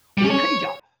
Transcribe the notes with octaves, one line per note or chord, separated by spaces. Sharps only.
G3
C#4
C#5